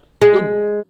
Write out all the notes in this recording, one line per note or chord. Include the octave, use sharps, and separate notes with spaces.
G#3